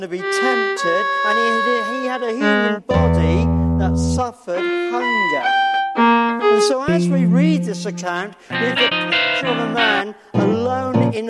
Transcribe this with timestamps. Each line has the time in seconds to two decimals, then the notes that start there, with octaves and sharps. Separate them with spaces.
0.20 G4
0.79 C#5
2.41 G#3
2.91 E2 D5
4.54 F4
5.01 B5
5.42 G5
5.95 A#3
6.41 G#4
6.88 F3
8.50 B2 F3 C4
8.76 C#4 D#4 E4 B4 C5 D5
8.91 F3 D#4 D#5
9.12 D#4 B4 C5 E5 F5
9.43 E3 C4 D4
9.77 C#4 F4 F#4 C#5 F#5
10.34 B2 F3 G3 D#4 F4 B4
10.52 G2
10.94 A#2 C#3 F3 A#3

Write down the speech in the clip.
to be tempted, and he had, a human body that suffered hunger. And so, as we read this account, we have the picture of a man alone in